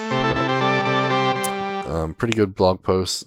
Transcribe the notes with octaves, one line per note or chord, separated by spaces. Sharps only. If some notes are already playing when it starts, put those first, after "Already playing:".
Already playing: A3
C3 G4 C5
E4 A4
C3 E4 A4
G4 C5
G3 A4 D5
C3 A4 D5
A4
G3 G4 C5
G3 C5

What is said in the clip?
but um, pretty good blog post.